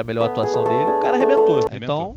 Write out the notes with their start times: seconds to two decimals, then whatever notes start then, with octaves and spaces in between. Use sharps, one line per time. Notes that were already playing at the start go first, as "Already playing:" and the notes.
0.20 A3 B3 B4
0.43 G#4
0.54 A3
0.66 A3 A4
0.87 D4 G#4
1.04 G#4
1.20 A3 D4 A4
1.37 A3 A4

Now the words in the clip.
a melhor atuação dele, o cara arrebentou. arrebentou.